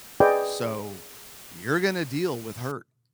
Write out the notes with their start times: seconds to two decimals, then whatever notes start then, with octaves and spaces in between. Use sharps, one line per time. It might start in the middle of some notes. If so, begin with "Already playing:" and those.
0.20 G#4 B4 D5 D#5 G5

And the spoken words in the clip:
So you're going to deal with hurt.